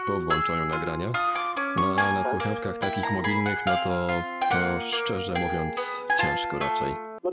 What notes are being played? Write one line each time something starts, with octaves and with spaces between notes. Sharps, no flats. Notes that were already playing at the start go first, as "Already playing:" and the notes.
Already playing: F#4
G#4 E6
F4
F4 D#6
D6
C#4 D6
C#6
A#3 G#5
A#3
E4 G5
A#5
G#4 B5
F#5
C4 F5
F4
G5
A#3 F#5
A#3
G#4 G5
B3
G#5
F4 A5
A3